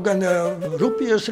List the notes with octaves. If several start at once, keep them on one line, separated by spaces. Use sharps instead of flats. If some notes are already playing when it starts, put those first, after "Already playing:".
D5
C#5
D5
C#5
B4
A4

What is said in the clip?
gan uh, rupjos